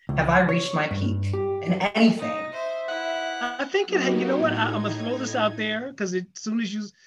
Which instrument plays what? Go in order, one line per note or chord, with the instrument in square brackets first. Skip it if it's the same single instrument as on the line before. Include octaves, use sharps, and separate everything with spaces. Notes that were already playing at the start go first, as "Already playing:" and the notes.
[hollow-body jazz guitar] C#2
C#5
G2
G4
[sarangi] D#4
[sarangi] C5 [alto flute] E5
[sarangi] E4 [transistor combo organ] F#5
[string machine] F#3 A#3 B3 D#4 F#4 G4
A2 D#4 G#6